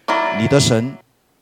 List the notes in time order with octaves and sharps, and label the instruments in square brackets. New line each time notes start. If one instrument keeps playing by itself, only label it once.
[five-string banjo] F#3 E4 A#4 D5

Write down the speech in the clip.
你的神